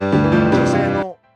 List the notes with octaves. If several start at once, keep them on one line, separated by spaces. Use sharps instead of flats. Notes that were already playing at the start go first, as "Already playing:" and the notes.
Already playing: G2 G3
D2 G2 G3
E3
F2 F3 A3
G2 C3 G3
F4